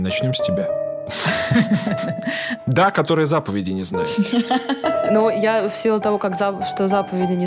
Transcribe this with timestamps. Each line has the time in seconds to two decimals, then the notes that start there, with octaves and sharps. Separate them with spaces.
0.10 D#5
0.39 D5
0.68 D#5
1.28 E5
1.87 E5
3.94 A#4
4.84 E5
4.94 D#5
5.05 E5
6.02 G5
6.31 G5
6.61 F#5
6.90 G5
7.21 G5